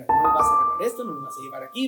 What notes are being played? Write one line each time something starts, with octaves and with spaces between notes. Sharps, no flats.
A5
D#6
D6